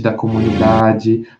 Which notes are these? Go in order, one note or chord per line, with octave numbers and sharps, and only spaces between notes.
F2 C#3 G3 C#4 F4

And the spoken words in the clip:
da comunidade,